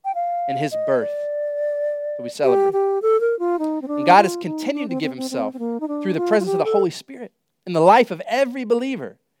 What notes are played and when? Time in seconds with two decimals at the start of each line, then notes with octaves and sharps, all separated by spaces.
0.05 G5
0.15 F5
0.72 D#5
1.00 D5
2.44 G4
2.73 G4
3.02 A4
3.20 A#4
3.39 F4
3.59 D#4
3.82 C4
3.88 D4
4.17 F4
4.45 D#4
4.73 D4
4.88 C4
5.02 C4
5.16 C4
5.31 C4
5.54 C4
5.59 A#3
5.80 D#4
5.88 D4
6.17 F4
6.40 F4
6.46 G4
6.64 A4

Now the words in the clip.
in his birth that we celebrate. And God has continued to give himself through the presence of the Holy Spirit in the life of every believer.